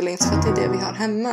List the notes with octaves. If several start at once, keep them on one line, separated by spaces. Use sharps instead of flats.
F2
D#3
B2